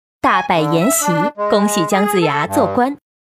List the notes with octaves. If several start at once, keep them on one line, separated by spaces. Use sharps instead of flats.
G#5
D3
E5
D4
G#3
G#4
A4
G2